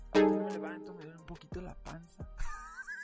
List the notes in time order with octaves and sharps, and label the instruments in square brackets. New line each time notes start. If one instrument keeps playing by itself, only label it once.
[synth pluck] G3 D#4 G#4 A4